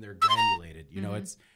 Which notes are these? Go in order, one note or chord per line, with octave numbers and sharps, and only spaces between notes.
E6
C6
A#5